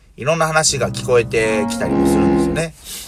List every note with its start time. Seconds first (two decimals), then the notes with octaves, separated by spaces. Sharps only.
0.67 C2 A#2
1.38 A#3 C#4
1.80 C#2 E3 C4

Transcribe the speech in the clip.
いろんな話が聞こえてきたりもするんですよね。